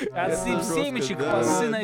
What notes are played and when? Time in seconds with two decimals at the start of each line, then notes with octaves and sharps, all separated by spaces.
0.08 C3
0.27 F#3
0.47 C3
0.67 C3
0.86 C3
1.06 D#3
1.25 A#2 C#4 F4
1.45 F#3 C4 D#4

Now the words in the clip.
Отсыпь семечек, да, посы да, на да.